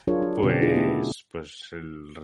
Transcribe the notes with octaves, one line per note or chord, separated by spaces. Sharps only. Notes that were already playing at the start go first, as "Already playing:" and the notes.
F#3 D4 F4 G#4 A#4 C#5
D4
B2 D3 B3 C#4 D4 G4
D4 E4 F4 G#4 B4 D#5
A3 B3 E4 G4